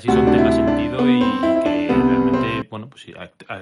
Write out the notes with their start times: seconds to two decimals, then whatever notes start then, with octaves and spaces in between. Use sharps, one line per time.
0.08 D2 C3 G3 F#4
0.27 D4
0.38 E4
0.67 D4
0.99 B3
1.21 C4
1.43 E4
1.56 E4
1.66 D4
1.89 C2 C3 G3 B3
2.33 C4